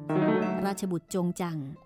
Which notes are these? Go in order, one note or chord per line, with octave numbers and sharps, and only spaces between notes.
D#3
F#3
D#4
A3
F#3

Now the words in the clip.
ราชบุตรจงจัง